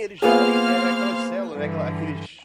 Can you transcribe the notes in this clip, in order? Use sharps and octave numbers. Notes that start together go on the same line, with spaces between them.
A#3 B3 F4 G#4 C5 F5 F6
G2 D3 E3